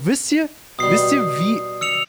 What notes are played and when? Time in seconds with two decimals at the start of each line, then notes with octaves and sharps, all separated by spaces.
0.79 B2 G3 D#6 C7
1.81 E6 C#7 F7